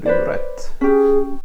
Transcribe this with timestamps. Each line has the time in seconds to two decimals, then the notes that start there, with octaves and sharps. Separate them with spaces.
0.06 B4 C5 D5
0.81 C#4 G4 G#4